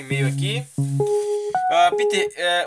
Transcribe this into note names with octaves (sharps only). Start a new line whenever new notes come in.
C#3
C#3
G#4
F#5
G#4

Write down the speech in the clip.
e-mail aqui. Uh, Peter, é,